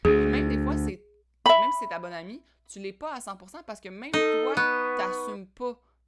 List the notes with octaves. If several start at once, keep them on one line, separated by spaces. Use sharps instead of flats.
D2 G#4
E5 B5
D#4 A4
B3 C#6